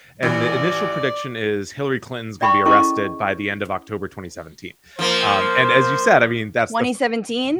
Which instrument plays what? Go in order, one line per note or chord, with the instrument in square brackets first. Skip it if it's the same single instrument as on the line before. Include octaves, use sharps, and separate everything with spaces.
[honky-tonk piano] A1 E3 [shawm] D5
[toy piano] D5 E5 G5 B5 C#6
C#4 E4 G#4 A4 D#5 C#6
[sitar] F3 A#3 [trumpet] C5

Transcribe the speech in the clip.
And the initial prediction is Hillary Clinton's going to be arrested by the end of October 2017. Um, and as you said, I mean, that's 2017?